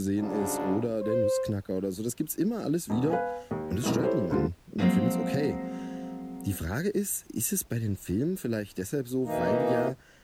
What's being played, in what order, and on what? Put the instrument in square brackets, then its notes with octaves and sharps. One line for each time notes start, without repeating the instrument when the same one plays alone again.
[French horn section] G#2 C#3 F#3 G3 D4
C5
[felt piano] E1
B4 F5 G#5
D#2
F1 B1 E4
E4 G4 A4 C5 C#5
G#2 D3 G3 F4
[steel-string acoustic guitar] F3 F#3 G#3 A#3 C4
[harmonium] B2 E3 A#3 D#4